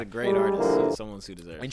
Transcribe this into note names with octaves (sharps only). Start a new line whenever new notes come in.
G3 G#3
D3 E3 F3 A#3